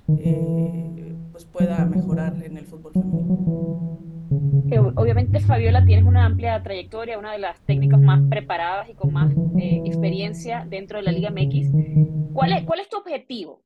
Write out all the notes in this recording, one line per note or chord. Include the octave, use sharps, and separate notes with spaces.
D#3
E3
F#3
E3
F#3
E3
F#3
E3
F#3
E3
C#3
C#3
B2
G#2
F#2
G#2
A2
F#2
C#3
C#3
D#3
E3
F#3
E3
E3
C#3
D#3
D#3
E3